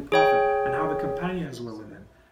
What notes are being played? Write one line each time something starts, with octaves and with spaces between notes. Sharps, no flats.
G#4 C#5 G5